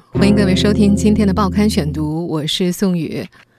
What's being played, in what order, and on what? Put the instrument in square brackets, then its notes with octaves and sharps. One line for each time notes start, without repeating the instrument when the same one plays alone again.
[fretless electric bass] E2 C3 F3 F#3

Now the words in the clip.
欢迎各位收听今天的报刊选读，我是宋宇。